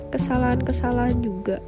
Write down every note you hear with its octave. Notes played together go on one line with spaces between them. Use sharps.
F3 C#4
F#1 D2 C#3 A3
F2 C3 G3
D#2
A1
D2 G2 G3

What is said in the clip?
kesalahan-kesalahan juga.